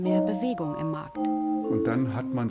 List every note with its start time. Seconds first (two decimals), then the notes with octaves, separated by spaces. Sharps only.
0.03 F#3 G3 D#4 C#5 D#5 A#5
0.24 F5
0.59 D5 A#5 C#6 D#6
1.15 A3 D#4 C5 G5
1.60 C#4 E4 A4 C5
1.89 C4 C5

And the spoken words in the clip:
mehr Bewegung im Markt. Und dann hat man